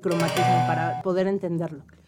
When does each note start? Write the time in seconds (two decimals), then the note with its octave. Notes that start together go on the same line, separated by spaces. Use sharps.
0.11 G3
0.20 D#3
0.28 G#3
0.37 B2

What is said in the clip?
cromatismo para poder entenderlo.